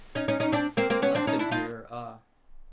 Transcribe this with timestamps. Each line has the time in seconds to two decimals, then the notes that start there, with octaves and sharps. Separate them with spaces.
0.15 C#4 D#4
0.28 C#4 D#4
0.40 C#4 D#4
0.52 C4 D4
0.77 A#3 C4
0.90 A#3 C4
1.02 B3 C#4
1.15 C4 D4
1.27 C#4 D#4
1.39 D4 E4
1.51 D#4 F4